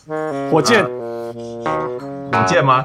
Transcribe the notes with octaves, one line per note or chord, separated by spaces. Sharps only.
D#3
C#3
B2
B2
A#2
A#2
D#2 B2 D#3
C#3
F#2 F#3